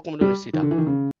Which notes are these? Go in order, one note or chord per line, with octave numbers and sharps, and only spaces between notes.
G3
D#3
D3
E3
D#3
C#3